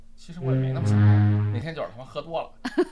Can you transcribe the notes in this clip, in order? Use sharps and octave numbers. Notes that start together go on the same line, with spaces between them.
C3
G#2